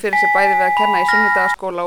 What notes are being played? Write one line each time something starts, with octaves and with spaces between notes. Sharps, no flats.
G#5 B6
G#5
B5
F6 A#6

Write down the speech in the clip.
fyrir sér bæði við að kenna í sunnudagaskóla